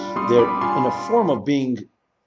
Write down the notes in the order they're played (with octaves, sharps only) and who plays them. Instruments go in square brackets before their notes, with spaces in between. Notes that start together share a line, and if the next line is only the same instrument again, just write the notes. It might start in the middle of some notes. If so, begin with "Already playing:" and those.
Already playing: [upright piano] G3 D4 F4 B5
G3 C6 D#6
G3 B5 D6
F4 G#5 C6